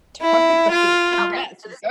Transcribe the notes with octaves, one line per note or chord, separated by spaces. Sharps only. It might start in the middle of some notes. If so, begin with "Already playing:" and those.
E4
F4